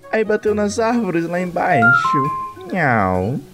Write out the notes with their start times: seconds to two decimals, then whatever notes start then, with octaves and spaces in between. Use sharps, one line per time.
1.71 F5
1.82 F6
1.93 E6
2.04 C6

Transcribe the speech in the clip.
Aí bateu nas árvores lá embaixo. Nhau.